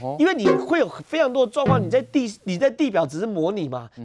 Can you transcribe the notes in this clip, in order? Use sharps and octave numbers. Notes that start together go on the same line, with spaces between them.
C4 F#4 G4 A#4 C5 C#5
A#2 E3 G#3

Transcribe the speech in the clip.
因为你会有非常多的状况，你在地你在地表只是模拟嘛，